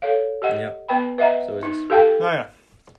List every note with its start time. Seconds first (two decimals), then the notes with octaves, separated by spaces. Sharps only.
0.02 A4 C#5 F5
0.42 G4 D#5 F#5
0.88 B3 B4 G5 B5
1.18 B4 D#5 E5 F#5 A#5
1.63 D#4
1.90 G4 A4 F5 G5 A5